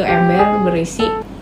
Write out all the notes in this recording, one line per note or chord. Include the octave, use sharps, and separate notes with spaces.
G4
G#4
A4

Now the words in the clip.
ember berisi